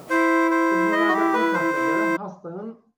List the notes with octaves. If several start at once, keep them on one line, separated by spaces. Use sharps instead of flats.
E4 C5
C5
D#5
F#4
G4
B4
C5
E4